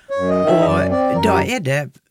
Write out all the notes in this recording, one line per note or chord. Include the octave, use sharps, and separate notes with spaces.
C#5
F#2
D#5
D#3
E5
D#5
F#2 D5
C4 D5
F#2 A#4
G4